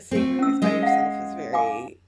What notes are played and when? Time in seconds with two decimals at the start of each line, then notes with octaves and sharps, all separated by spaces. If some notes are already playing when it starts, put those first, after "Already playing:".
0.11 A3 C4
0.39 C#4 E6
0.62 G#3 D#5
0.83 F5 F#5
1.53 F5 G#5 D6